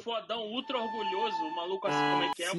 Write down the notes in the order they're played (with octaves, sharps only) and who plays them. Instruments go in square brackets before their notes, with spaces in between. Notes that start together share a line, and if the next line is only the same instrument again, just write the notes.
[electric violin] A5
[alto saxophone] D3 [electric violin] G#5 B5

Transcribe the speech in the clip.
fodão ultra orgulhoso, o maluco assim, como é que é Sim.